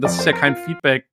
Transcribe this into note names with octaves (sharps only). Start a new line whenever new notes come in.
F2 F3 D5
C5
A#4
F4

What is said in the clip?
das ist ja kein Feedback